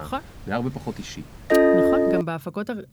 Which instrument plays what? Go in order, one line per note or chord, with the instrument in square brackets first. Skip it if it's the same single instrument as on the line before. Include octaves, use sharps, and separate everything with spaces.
[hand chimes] C#4 F4 A4 D#5 A#6